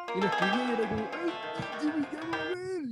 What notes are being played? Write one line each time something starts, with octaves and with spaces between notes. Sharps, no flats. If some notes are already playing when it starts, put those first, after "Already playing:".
Already playing: F4
A#3
B2 A4
G#4
B2 G4
E3 F#4
E3
C#3
F3
B2 F4
A3
D#3
G3 G4
D#3 F#4
C3
F3
C3 F#4
D#3 G4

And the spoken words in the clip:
Y lo escribía y era como, "Eh, yo me llamo Abel.